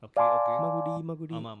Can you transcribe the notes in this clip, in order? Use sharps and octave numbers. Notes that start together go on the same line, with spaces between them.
D5 F5 G#5 A5 C6 D6